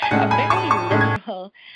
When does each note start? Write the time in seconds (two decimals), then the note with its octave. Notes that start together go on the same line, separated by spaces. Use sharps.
0.02 G#5
0.11 A2 G#3 C#4 F#5 A5
0.31 G#5 B5
0.50 A5 C#6
0.70 A5 C#6
0.91 A2 G#3 C#4
1.01 G#6